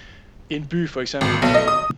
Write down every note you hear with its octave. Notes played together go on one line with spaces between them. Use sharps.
G#1
B1
D#5
D#6